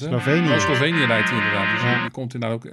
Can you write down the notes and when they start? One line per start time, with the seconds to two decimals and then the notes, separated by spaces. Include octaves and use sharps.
0.16 F3 B3 D4
0.46 F#3 G4 D5 C6 G6
0.89 F3 F#3 G#3 F4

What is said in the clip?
Hè? Slovenië. Wel, Slovenië rijdt hij inderdaad. Dus Ja. die, die komt inderdaad ook.